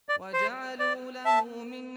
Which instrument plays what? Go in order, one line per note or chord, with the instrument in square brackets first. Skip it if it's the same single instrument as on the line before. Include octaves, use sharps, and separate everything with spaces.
[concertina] D5
C5
D5
[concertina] E5 [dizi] A5